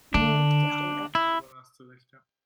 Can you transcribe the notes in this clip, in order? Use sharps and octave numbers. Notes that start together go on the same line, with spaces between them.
D3 D4
E4